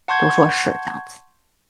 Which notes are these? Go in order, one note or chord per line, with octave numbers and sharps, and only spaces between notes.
F#5 A5 C6 C#6 G6 G#6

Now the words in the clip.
读硕士这样子。